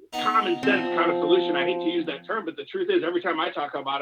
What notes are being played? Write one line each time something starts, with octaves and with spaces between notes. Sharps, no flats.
B3 D#4
F3 C4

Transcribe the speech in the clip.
common sense kind of solution. I hate to use that term, but the truth is every time I talk about